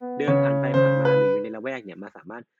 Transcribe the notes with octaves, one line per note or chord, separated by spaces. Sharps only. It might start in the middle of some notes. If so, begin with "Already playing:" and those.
Already playing: B3
C#3 C#5
C#3 C5
B4